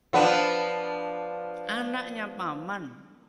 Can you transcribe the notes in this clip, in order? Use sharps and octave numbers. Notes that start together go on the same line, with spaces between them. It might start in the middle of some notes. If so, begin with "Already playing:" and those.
F3 B3 D4